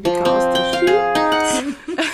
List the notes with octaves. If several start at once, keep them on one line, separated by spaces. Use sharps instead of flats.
F3
C4
G5
F5
G#4
D#4
F#5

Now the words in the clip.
bi kao strašili.